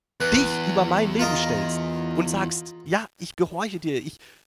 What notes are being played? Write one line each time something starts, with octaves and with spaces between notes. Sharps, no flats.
E2 B4
F4 A#4 D#5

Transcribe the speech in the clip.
dich über mein Leben stellst und sagst, ja, ich gehorche dir, ich